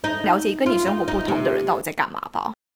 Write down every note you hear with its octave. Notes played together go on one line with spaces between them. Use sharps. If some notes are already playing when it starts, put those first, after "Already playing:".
D#4
F4
D#4
D#4
C3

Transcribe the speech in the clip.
了解跟你生活不同的人到底在干嘛吧。